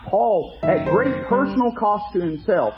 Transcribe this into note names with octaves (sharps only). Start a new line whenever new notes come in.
F#1 F#2 D#3 E5
C5
G1 G3